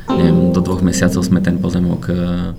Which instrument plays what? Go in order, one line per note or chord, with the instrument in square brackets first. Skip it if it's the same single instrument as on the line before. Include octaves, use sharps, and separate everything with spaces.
[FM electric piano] F#3 G3 A3 C4 A4 A#4